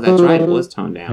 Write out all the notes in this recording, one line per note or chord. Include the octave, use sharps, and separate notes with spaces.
F#3
F3
E3
E3
F3